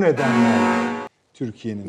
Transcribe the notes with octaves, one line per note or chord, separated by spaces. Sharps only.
G#2 B2 F#3 A#3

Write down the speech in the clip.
nedenlerle Türkiye'nin